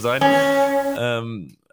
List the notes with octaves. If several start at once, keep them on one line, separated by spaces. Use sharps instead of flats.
C#4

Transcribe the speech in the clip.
sein. Ähm,